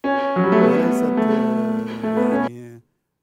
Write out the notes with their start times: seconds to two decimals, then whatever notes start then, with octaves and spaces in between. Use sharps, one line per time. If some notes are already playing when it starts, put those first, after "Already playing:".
0.04 C#4
0.36 F#3
0.44 G3
0.52 A3
0.61 B3
1.17 A3
2.03 A3
2.17 B3
2.32 C#4